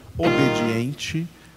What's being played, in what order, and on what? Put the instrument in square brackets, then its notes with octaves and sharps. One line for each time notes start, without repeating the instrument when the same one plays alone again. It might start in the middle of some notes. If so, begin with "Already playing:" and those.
[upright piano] A#1 G3 A#3 [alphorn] D#3 [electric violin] F4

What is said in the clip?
obediente